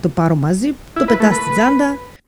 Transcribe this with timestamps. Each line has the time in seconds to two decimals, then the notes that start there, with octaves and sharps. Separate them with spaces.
0.96 E4
1.08 B4
1.20 A3
1.32 B4